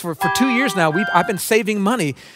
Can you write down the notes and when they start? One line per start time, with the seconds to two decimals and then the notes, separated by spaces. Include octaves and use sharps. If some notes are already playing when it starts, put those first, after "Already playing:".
0.21 G4 G5 B5 G#6
0.93 F5 G6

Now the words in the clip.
For, for two years now, I've been saving money